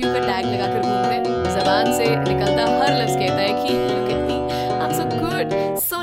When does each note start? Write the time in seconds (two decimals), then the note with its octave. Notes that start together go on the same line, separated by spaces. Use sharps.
0.02 B2 G#5
0.23 A#3
0.43 B2
0.63 F#3
0.83 B2
1.04 A#3
1.25 B2
1.45 F#3
1.60 D4 G5 G#5
1.86 B3
2.05 C#3
2.26 F#3
2.46 D4 F#5
2.67 B3
2.87 C#3 F5
3.07 F#3
3.27 D4 E5
3.48 B3
3.68 B2
3.89 G#3
4.09 D4
4.29 B3
4.50 B2
4.70 G#3
4.90 D#3
5.11 A#3
5.31 D#3
5.51 G3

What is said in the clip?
यू का टैग लगाकर घूमते हैं। जबान से निकलता हर लफ्ज कहता है कि look at me I am so good so